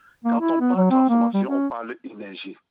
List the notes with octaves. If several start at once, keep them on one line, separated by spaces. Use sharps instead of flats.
A#3
E4
B3
F#3
C4
A#3
G3
C#4